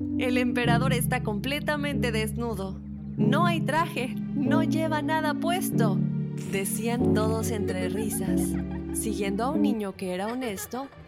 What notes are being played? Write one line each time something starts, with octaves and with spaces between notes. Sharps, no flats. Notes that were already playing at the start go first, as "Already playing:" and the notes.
Already playing: F#2 B3 D4
C#2 C#3 E3 G#3
D2 D3 G#3
C#3 E3 G#3
B2 A3 C#4
D3 F#3 A3
F#2 E3 A3 C#4 F#4
D2 D3 F#3 C#4 E4
G#3 D4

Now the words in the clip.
el emperador está completamente desnudo. No hay traje, no lleva nada puesto, decían todos entre risas, siguiendo a un niño que era honesto,